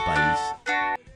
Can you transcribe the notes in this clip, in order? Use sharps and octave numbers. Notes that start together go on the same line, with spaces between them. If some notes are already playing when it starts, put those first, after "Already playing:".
Already playing: F#4 A4
D4 D5
B3 D4 F#4